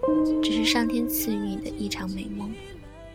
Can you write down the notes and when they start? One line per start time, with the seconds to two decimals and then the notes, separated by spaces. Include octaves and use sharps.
0.03 D#4 C5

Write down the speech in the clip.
只是上天赐予你的一场美梦。